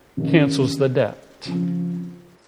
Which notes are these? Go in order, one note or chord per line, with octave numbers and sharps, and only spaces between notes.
C3 D#3 A#3 C#4
C#3 F3 C4